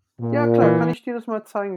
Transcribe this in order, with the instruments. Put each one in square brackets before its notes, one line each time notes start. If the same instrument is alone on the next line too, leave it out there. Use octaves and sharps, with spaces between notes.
[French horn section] A#2
[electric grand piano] E3